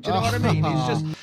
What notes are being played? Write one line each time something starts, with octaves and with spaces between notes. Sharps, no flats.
G#2
G#2
D#3
D#3
D#3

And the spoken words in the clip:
Do you know what I mean? It's just